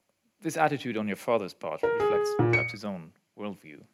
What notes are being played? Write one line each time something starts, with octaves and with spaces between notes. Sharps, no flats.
A#4
G#4
G#4
A#2
C#7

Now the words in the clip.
this attitude on your father's part reflects perhaps his own worldview.